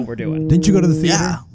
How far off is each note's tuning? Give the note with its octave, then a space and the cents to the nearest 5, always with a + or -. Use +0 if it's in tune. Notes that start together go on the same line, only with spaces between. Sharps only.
D#3 +15